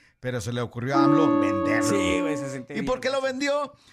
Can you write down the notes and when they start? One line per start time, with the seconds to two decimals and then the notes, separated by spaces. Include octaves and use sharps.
0.94 D4 E4 C#5 D#6
1.62 D4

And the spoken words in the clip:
Pero se le ocurrió a AMLO venderlo. Sí, güey, se sentía ¿Y bien, por qué lo vendió?